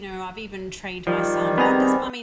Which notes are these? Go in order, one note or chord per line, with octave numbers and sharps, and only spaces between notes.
D#3 F3 G3
B3 C4 G4 G#4 B4 A#5